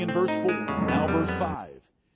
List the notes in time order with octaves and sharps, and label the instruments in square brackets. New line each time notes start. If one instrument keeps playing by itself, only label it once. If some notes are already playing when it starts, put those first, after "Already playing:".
Already playing: [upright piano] A2
[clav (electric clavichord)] C4
D#4
G#3
[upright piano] E2 [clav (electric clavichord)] C#3
[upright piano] F#2
F2
[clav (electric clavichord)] B3
[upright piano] F2
[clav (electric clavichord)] G3
B3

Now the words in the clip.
and verse 4. Now verse 5.